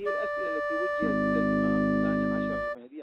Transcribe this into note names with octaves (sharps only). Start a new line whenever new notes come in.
D5
G#1